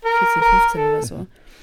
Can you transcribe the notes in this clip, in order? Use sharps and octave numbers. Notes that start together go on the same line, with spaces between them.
A#4
A#4
A4